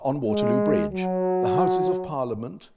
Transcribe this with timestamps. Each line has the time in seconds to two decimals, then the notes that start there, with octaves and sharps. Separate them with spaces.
0.27 G#3
0.93 F#3